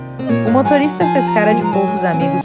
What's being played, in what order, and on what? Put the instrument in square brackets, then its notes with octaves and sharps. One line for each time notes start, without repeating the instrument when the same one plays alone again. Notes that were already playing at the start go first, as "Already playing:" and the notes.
Already playing: [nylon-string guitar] C3
C4
[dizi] D#5
[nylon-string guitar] A#2 A#3 [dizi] C#5
[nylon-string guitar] G#2 G#3
[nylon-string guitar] F#3 [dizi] G#5
[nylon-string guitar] F#3
[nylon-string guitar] F3 [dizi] G#5
[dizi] A#5
G#5
[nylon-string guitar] A#3
[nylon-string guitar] G#3 [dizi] A#5
[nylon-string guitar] F#3 [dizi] G#5
[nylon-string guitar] G#3
F#3
C4
C#3 C#4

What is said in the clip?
O motorista fez cara de poucos amigos